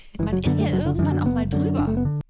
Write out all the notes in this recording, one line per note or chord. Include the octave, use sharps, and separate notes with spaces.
F#1 E3
F#3
F#2 D3 B3
A3
F#1 F#3
D3
F#2 D3 E3
F#3
F#1 B3
F#2 D3
F#1 D4
A3
B3
D3